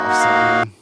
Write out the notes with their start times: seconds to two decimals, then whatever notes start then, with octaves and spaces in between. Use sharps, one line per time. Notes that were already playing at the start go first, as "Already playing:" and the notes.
Already playing: A#3 D#4 F#4
0.10 F#5
0.20 F5